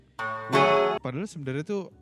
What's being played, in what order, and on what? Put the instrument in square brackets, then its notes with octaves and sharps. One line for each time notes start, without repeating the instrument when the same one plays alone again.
[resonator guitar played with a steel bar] A2
F#3 A3 C#4 G#4